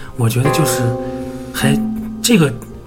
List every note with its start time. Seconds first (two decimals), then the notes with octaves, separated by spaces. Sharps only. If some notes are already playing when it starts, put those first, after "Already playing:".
0.45 B2 C4 G#4
1.62 A3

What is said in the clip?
我觉得就是还这个